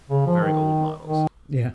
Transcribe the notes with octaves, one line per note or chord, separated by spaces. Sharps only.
C#3
F3
D#3
D#3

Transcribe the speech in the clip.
very old models Yeah.